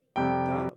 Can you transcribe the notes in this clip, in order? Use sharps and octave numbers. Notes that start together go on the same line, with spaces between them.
F2 C3 G3 G5